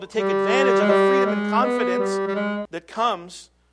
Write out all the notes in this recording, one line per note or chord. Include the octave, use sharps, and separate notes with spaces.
G3
G#3
G3
G#3
B3
G3
G3
G#3